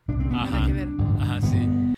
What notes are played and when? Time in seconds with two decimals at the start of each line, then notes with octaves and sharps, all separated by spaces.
0.08 C2 C3 D4
0.20 C4
0.31 B3
0.42 C4
0.53 C2 C3 D4
0.98 A1 G2 D3
1.42 A1 G2 D3 B3